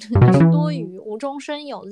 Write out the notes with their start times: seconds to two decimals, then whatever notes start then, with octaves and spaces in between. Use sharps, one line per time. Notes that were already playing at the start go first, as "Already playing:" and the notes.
0.15 G2
0.21 B2
0.28 F#3
0.34 C#3
0.40 E3